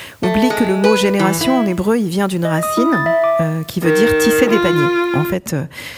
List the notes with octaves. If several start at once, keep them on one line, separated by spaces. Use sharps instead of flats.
A3
G#3
B4
E3
E4
D#5
D#6
E4
A6
E5
D6
D#3
F4